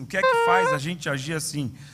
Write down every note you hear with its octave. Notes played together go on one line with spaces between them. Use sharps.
C5
A#4
C5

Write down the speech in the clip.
O que é que faz a gente agir assim?